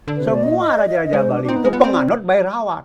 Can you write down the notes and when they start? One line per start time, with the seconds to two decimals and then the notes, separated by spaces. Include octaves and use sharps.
0.08 D3
0.16 B4
0.25 C5
0.34 D5
0.43 D#5
0.60 D#5
0.78 D5
0.87 D#5
0.95 F5
1.05 D#5
1.13 G#3 C5
1.31 D4
1.44 D4
1.48 C4 D#4
1.56 B3
1.65 G#3 F4
1.73 B3
1.84 C4 D5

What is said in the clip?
Semua raja-raja Bali itu penganut Bairawa.